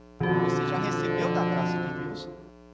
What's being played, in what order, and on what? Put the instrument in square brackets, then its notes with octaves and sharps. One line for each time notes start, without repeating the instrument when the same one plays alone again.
[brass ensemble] F2 D3 [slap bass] B2 [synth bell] D#3 F#4 [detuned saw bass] F3